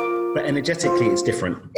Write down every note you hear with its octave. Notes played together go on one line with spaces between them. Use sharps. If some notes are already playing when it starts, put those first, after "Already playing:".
Already playing: F4 A#4 D6
F4 C5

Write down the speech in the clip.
But energetically, it's different.